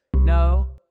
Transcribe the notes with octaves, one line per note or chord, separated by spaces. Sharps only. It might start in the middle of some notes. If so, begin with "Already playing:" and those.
C2